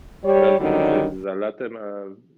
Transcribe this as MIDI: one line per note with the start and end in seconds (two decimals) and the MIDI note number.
0.24 0.59 55
0.24 0.59 67
0.24 0.59 73
0.59 1.08 50
0.59 1.08 51
0.59 1.08 54
0.59 1.08 55
0.59 1.08 61
0.59 1.08 63